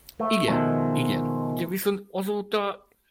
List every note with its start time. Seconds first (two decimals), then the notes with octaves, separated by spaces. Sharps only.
0.20 A3
0.48 B2 D#3 F3 G#3 A3